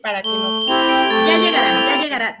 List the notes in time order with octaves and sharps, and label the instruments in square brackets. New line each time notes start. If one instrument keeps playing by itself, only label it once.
[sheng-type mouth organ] A3 [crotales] G7
[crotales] G7
[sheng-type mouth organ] C4 E4 G4 [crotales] F7
[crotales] D7
[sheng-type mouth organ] A3 [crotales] A6
[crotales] G7
[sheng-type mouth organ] C4 E4 G4
[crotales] F7